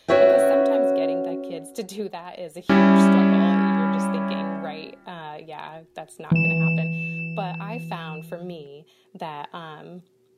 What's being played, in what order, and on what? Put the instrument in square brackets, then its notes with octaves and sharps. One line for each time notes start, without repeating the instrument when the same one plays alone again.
[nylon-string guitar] C#4 F#4 B4 C#5 E5 G5
[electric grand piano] G3 C#4 E4
[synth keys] E3 E7